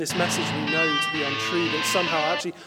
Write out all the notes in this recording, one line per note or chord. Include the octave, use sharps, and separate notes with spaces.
E2 A2
G4
A2
B3 C5
D4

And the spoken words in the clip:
this message we know to be untrue that somehow actually,